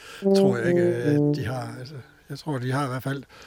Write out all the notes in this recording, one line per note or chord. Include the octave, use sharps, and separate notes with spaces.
G3
F3
D3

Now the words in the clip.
tror jeg ikke, at de har. Altså, jeg tror, de har i hvert fald